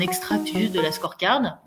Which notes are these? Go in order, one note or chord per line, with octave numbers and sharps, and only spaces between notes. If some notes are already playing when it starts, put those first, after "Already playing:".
F#4
D#4
F#3
A#4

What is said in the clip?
extract juste de la scorecard.